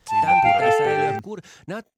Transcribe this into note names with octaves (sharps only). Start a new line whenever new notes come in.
A5
G5
F5
A4
G4